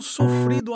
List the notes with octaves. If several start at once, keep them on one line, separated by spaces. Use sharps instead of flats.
B2